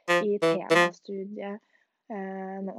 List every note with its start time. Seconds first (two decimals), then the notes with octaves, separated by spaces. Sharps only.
0.09 F3
0.42 E3
0.71 E3
0.75 F3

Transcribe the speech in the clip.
i temastudiet eh,